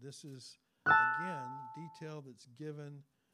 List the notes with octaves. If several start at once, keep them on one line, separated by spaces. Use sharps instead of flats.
A5 E6 F#6